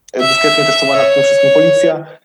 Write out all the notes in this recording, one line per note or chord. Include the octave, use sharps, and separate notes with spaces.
E5
C#5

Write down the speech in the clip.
Dyskretnie też czuwa nad tym wszystkim policja.